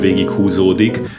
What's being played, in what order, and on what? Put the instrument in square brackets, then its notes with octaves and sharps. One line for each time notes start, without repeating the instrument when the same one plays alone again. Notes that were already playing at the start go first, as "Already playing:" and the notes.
Already playing: [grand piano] B2 F#3 G#3 G#4
A#3 A#4
B2 F#3 B3 B4